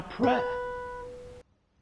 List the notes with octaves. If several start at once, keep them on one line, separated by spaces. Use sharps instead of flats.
B4